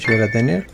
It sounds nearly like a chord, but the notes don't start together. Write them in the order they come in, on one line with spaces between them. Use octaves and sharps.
C7 A6 C#7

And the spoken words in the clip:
llegar a tener.